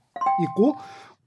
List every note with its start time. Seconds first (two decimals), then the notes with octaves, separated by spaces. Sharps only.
0.16 F5
0.21 C6
0.26 G5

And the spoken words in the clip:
있고